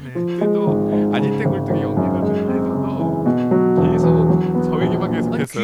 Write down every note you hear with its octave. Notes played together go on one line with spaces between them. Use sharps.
F3
G#3
G#1
G#2
C#3
G#1
G#1
F#2
G#3
C4
C#3
E3
B2
F#3
E1
E2
F#3
B3
A#1
A#2